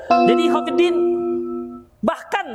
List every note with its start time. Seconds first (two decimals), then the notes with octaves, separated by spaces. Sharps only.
0.10 B3 F4 E6